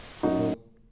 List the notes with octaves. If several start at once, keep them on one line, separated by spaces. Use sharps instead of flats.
F#2 D#4 F#4